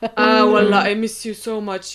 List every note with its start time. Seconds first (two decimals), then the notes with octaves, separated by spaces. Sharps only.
0.18 B3 B4
0.39 B3 B4
0.50 A#4
0.59 G3 G4